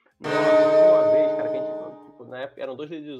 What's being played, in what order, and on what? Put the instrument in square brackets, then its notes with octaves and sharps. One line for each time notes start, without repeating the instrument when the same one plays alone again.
[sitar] D3 G#3 D#4